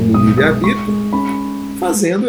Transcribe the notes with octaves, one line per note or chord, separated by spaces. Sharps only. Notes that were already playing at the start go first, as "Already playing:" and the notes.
Already playing: F#2
B1 D#6
G#3 D#6
G#3 C#6
G#3
C#4 B5